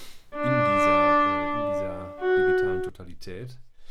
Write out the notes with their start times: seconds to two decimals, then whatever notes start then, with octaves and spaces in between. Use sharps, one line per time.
0.36 D4
2.20 F#4